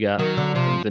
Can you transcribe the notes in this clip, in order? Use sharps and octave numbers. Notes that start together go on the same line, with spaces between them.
D#3 F#3
D3
C3 F3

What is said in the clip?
got? I think the